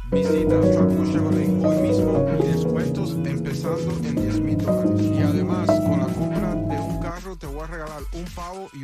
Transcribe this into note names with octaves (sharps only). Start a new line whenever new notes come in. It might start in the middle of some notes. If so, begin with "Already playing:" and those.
F#2 B4
A#4
D#3
A#4
G#1 B4
F#3 C#5
F#2
D#3
G#1
F#3
F#2
D#3 D#5
G#1 C#5
B4
F#3 A#4
C#3 C#5
E3 A#4
G#4
E2 A#4
A#3 B4
C#3
E3
E2
A#3
C#3
E3 B4
E2
A#3
G#2
D#3
A#1
F#3 D#5
G#2
D#3
A#1
F#3
G#2
D#3 E5
A#1
F#3
E3
G#3
G#2
C#4 G#5
E3